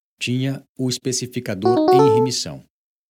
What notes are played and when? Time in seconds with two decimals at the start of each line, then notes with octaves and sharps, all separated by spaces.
1.65 F#4
1.77 D#4
1.88 F#4
1.99 A4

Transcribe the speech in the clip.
tinha o especificador em remissão.